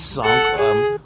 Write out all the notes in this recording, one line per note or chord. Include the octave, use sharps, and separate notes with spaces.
A4 F#5
G#4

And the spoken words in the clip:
song, um,